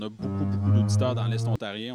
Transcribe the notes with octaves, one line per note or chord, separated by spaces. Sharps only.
G2
G#2
A#2